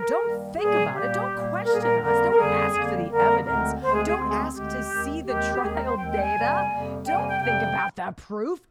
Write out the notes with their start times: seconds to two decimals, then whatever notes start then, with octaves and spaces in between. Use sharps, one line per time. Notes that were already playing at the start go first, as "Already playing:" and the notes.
Already playing: A#4
0.21 G2 D#3 G3 A#3
0.57 A#2 G3 A#3 G#4
0.92 A#2 G3 A#3 G4
1.29 A#2 G3 A#3
1.64 A#2 G3 A#3 A#4
1.72 G#4
1.80 A#4
2.00 F2 D3 G3 A#3 A#4
2.29 A#4
2.37 F2 D3 G3 A#3 G#4
2.73 F2 D3 G3 A#3
3.09 F2 D3 G3 A#3 A#4
3.44 D2 D3 G#3 C4 A#4
3.80 D2 D3 G#3 C4 C5
3.92 G#4
4.04 G#4
4.16 D2 D3 G#3 C4
4.29 G#4
4.53 D2 D3 G#3 C4 G4
4.88 D#2 D#3 G#3 C4
5.24 D#2 D#3 G#3 C4 G4
5.53 G4
5.60 D#2 D#3 G#3 C4 G#4
5.73 A#4
5.84 C5
5.96 D#2 D#3 G#3 C4 G5
6.09 G5
6.20 G#5
6.31 F2 C3 G3 A#3
6.68 F2 C3 G3 A#3
7.05 F2 C3 G3 A#3 G5
7.16 G#5
7.28 G5
7.39 F2 C3 G3 A#3 G5